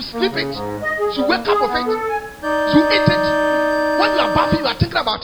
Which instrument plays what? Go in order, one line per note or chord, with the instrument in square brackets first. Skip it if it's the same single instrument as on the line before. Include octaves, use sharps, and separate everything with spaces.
[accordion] A#3
C#3
G#2
D#5
G#4
G3
A#3
G#4
B3
A4
G#5
[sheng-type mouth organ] D#4 D5 G6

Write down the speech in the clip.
sleep it, you wake up with it, you eat it. When you are bathing, you are thinking about